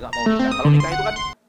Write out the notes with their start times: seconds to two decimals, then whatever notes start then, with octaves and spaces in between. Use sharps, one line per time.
0.13 A#5
0.26 A3
0.39 C4
0.52 D#6
0.65 D3
0.80 C6
0.92 F#5
1.16 C6